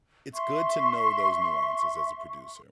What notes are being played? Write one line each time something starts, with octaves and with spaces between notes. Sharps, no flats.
E5 C6 C#6